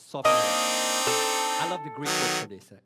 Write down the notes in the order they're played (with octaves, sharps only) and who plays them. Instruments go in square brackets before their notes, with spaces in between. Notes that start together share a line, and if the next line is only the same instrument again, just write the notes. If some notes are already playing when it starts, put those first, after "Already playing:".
[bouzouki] A#3 D#5 [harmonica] C4 D4 D#4
[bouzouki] A4
[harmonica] D#3 F#3 B3